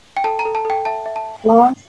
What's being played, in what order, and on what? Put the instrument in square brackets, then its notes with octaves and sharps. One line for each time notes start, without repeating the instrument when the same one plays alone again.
[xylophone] G5
A4 A5
A#5
A4
A5
A4 G5
E5 A5
E5
A5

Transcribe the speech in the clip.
Lost